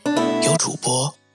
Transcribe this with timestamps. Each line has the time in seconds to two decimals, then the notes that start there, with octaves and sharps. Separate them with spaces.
0.06 D4
0.17 B2 A3 E4